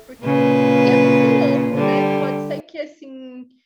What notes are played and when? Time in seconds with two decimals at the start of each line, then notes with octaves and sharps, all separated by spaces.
0.23 A#2 C#3 B4
1.74 D3 G3